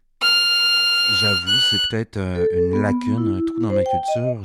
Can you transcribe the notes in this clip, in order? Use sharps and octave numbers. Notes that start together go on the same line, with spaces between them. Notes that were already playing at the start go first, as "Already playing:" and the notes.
F6
F#6
A4
B3
E4
C5
G5
D#5